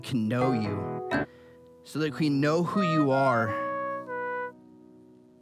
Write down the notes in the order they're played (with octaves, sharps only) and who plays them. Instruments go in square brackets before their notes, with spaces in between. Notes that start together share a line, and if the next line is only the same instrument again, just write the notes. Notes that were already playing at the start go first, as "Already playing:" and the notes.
[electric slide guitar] D#3 [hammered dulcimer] F#4 G#4 [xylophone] F#5
[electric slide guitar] B2 E3 G#3
[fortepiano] A1 D2 [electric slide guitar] B2 E4 [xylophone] E5 G6 G#6
[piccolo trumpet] D#5
F5
C#5
B4